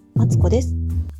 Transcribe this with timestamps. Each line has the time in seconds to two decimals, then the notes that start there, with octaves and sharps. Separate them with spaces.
0.16 A2
0.24 A#2
0.32 A2
0.40 E2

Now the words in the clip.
マツコです。